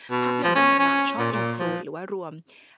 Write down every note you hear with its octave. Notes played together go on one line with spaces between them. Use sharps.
B2
F3
C#4
C#4
A#2
A#2
F3